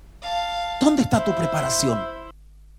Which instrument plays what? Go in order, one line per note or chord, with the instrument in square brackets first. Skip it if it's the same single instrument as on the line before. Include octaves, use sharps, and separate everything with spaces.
[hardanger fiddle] F5 A5
[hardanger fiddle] E4 [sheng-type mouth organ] C5 E5